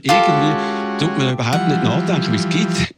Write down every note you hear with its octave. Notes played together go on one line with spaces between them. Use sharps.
F4 G4 A4 A#4
G#3 C#4 F#4
E3 F3 G3 F#5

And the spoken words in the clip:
Irgendwie tut man da überhaupt nicht nachdenken, weil es gibt